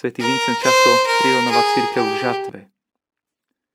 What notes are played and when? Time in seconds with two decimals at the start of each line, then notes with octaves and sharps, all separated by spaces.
0.20 A#4
0.63 C5
1.07 A#4
1.51 G#4
1.95 G4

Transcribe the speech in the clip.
Svetý Vincent často prirovnáva církev k žatve.